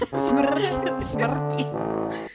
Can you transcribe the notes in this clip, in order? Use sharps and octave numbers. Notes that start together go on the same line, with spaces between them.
C#3
C4
D3
A1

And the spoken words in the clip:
Smrť. Smrti.